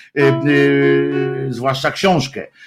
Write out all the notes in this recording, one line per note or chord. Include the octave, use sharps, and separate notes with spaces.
E4
F4
F4
F#4